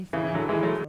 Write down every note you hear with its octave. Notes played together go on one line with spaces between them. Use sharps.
C#3 E3
E3
D3 F#3
E3 G#3
F#3 A3